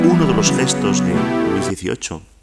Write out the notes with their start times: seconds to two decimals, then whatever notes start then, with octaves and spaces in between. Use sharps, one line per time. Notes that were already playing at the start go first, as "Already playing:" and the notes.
Already playing: E3 G3 B3 E4
0.45 C#3 F#3 B3
1.12 B2 A3 E4 G4